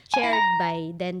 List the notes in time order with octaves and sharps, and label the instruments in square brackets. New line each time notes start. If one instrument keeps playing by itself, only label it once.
[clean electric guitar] G#5
E4
A#5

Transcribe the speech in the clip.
chaired by then